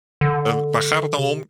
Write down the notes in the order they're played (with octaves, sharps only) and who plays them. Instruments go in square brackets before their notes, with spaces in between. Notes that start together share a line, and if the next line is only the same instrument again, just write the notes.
[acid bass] D3
C3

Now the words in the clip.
Uh, waar gaat het nou om?